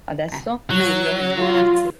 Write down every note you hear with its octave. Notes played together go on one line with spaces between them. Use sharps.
F#3
F4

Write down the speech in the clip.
adesso? meglio, meglio, grazie.